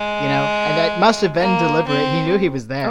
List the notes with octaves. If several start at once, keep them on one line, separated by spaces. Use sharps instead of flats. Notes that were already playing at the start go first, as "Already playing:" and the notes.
Already playing: G#3
A#3
C4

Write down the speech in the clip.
You know, and that must have been deliberate. He knew he was there.